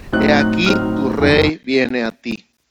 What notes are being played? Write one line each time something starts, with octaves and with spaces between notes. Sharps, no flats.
A2 F#3 C4 D#4 F#6
F#6
A2 F#3 C4 D#4 F6
F#1 F2 D#3